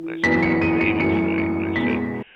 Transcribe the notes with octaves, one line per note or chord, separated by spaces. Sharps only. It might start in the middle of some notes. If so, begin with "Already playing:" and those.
Already playing: E3
F#2 E3 B3 B6
C#7
D#7
C#7
F#2 E3 A3 C#7
C#7
B2 G#3 B3 B6